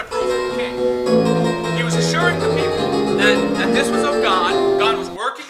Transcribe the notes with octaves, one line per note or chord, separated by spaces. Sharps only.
A4 B4
B2
A#4 C5
B2
B2
A1 B4 C#5
A#4 C5
F3
A#4 C5
E3 A#4 C5
E2 G#4 A#4
F#2 G#4 A#4
G4 A4
D#3
F#4 G#4
G#4
C#2 F4 G4
F#4 G#4
C#2 F#4 G#4
A4 B4
A#1 A#4 C5
G#4 A#4
A#2
G4 A4
A#2 G4 A4
G4 A4
B1
F#4 G#4
C3 F4 G4
F3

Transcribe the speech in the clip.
approval from the king. He was assuring the people that, that this was of God. God was working